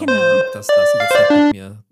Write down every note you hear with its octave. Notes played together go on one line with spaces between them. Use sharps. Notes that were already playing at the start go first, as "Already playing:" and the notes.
C5
D5
F5
C5
D5
D4